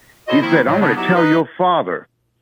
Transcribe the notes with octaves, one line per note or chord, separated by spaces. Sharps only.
E4 F#4 A4 C5 C#5 D#5
D#3 F3 A#3 C4 E4
A2 F#3
C#3 B3 D4
F#3 B3 D#4 E4 F#4 G4
D#4 B4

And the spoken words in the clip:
He said, I'm going to tell your father.